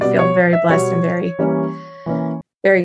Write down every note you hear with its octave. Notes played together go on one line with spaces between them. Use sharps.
B2 G3 B3 D5
C#5
E5
B2 G3 B3 C#5
E3 G3 A#3 C#4
E3 A#3 C#4